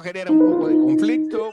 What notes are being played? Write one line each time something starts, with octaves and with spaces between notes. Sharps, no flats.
D#4
B4
F4
D#4